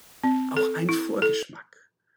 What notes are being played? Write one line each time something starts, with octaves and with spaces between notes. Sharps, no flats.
C4
A4
E4
A4